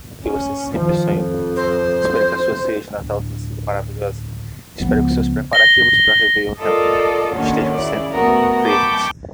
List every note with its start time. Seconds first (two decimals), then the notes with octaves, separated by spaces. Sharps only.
0.25 C#4
0.72 D#3 F3
1.09 F2
1.56 C5
2.98 D1
4.81 C#2 F3 B3
5.53 A#6 G7
6.58 F4 A4 A#4 D5 D#5
7.32 D3 D#3 F#3 A#3 C#4
7.73 C#3 E4 D5
8.11 A3 B3 F#4 A#4
8.65 G5 A5 B5 C#6 D6 G6